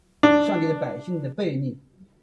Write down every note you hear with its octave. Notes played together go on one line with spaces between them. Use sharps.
D4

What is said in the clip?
上帝的百姓的悖逆，